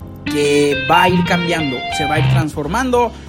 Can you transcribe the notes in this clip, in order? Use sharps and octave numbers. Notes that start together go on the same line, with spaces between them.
D4
B4
C5
A#5
F3
A#4
F5
G5
C2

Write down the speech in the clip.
que va a ir cambiando, se va a ir transformando,